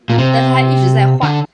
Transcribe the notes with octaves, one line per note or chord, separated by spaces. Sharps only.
A#2
C3
D3